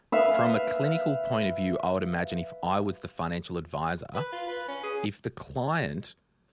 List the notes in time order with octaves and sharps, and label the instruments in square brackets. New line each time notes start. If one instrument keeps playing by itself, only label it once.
[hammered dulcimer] B4 E5 F5
[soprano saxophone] B4
F4
B4
C#4
G#4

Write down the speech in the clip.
From a clinical point of view, I would imagine if I was the financial advisor, if the client